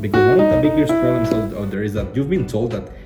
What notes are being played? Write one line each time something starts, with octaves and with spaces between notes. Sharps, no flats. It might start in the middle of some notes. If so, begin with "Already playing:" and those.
F#4
D#4
D#4
E4